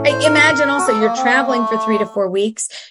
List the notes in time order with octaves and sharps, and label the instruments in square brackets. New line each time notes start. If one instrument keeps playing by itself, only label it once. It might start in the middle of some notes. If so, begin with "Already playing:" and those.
Already playing: [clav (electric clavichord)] A2 A3 C#4
[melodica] C5
A#4
F#4
A4
A#3
C4
A#3
A3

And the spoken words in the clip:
imagine also you're traveling for three to four weeks.